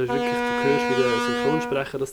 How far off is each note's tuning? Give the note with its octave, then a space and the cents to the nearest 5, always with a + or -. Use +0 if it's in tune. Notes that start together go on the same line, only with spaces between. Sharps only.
B3 -35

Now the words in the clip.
hast wirklich, du hörst, wie der Synchronsprecher das